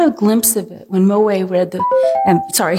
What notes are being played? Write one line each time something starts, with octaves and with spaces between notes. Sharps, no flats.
B5
C5
E5
G5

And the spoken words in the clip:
a glimpse of it when Moe read the, um, sorry,